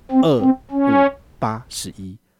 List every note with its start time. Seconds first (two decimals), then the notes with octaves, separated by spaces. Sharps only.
0.12 C4
0.41 C4
0.71 C#4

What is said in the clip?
二五八十一，